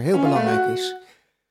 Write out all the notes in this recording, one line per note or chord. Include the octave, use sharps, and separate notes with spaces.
C#4
F4
A3
F#4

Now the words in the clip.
heel belangrijk is.